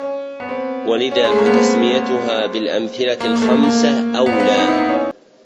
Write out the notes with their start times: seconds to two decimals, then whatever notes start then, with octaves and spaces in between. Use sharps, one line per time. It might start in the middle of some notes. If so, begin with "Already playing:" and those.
Already playing: C#4
0.40 B3
0.49 C4
1.11 C#4
1.24 G#3
1.32 A3
1.38 A#3
1.46 B3
1.53 C4
3.20 A#3
3.36 A#3
3.42 A3
3.63 A#3
4.26 B3
4.33 C4
4.40 B3
4.57 D#4
4.68 E4
4.77 D#4
4.89 C#4